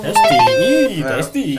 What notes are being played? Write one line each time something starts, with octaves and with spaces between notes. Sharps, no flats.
A5
E5
F5
A5
C5